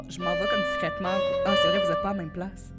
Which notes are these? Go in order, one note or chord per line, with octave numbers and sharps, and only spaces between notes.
D5
C#5
D5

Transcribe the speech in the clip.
je m'en vais comme discrètement. Ah, c'est vrai, vous êtes pas à la même place.